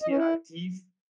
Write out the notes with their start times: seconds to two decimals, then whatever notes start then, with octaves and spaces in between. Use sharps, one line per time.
0.02 D#5
0.09 C#4
0.17 E4